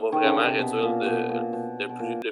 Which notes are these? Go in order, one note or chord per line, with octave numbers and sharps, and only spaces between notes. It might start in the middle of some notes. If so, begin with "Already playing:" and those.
Already playing: A#3
D#3
C#3
D3
C3
B2
A#2
B2
A#2
B2
B2
A#2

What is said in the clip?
va vraiment réduire le